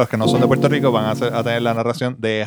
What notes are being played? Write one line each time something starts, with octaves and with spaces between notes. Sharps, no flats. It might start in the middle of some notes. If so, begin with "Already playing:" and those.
C#3 F3 A#3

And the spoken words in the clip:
los que no son de Puerto Rico, van a, ser- a tener la narración de